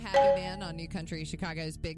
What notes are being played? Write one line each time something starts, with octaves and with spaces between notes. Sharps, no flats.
C#5 G#5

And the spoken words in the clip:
Happy Man on New Country, Chicago's Big